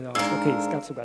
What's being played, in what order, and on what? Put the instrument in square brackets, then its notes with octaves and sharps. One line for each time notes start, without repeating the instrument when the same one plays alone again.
[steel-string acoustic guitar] G#2 A#4 [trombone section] D4 [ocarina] F5 [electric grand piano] E6 C7